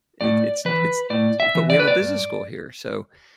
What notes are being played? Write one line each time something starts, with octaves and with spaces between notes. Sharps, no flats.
A2 D5
E3 B4
A2 D5
E5
E3
D5
B4
D5
G2